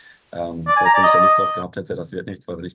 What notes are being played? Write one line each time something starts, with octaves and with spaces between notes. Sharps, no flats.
D5
G#5
A#5
D5
D#5